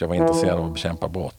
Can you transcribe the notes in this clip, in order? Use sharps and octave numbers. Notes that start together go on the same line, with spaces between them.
E3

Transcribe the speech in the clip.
Jag var intresserad av att bekämpa brott.